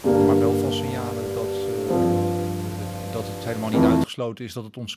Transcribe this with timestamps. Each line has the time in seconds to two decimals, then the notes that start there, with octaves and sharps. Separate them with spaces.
0.04 G2 D3 G3 A#3 D4
1.89 G2 F3 C4
3.73 F2 E3 A3